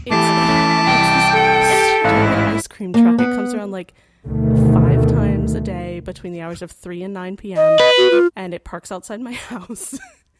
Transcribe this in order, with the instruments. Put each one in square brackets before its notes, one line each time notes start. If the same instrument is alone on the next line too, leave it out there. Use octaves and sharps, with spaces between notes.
[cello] E3 [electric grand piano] A3 G4 [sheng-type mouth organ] A5 D6
[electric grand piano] A3 C#4
[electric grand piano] C2 [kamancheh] G5
[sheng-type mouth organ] A4
[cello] G4
[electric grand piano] A1 F5 F#6 [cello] G#2 E4
[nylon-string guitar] A#3
B3
[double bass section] D2 B2 D#3 A3
[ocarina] D#5
[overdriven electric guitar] B4
[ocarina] F#4
F4